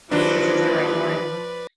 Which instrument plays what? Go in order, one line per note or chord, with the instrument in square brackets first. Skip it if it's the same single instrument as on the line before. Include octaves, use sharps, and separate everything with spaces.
[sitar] D#2 F#3 D4 [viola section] F3 [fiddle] B4 D5